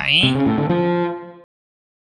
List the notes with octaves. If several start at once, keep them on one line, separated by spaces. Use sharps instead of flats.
C3
C#3
A2
D3
F3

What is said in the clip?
Ahí.